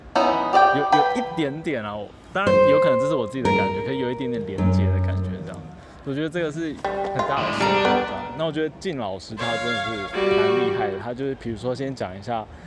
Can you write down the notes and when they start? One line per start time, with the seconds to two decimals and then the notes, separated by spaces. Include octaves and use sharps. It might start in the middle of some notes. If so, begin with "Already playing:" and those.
0.15 B3 C#4 D#4 E4
0.53 G4 D5 D#5 G5
0.92 B4 G5 B5
2.47 C5
3.45 A#4
4.58 F#2
6.85 G3
7.19 F4
7.38 A2 D3 G#3
7.60 G3 D4 A#5
7.85 B3
9.38 C#5 F5
10.13 G3 F#4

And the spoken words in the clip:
有有一点点啊。当然有可能这是我自己的感觉，可以有一点点连接的感觉，这样。我觉得这个是很大的收获，这样。那我觉得靳老师他真的是蛮厉害的。他就是比如说先讲一下。